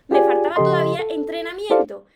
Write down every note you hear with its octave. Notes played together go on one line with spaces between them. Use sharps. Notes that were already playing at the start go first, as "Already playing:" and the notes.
F4 G4 G#4 D5 G#5
C#3 F3 G4 A4 D#5 C6
A4
E4 G4 A4 C5 D5 F5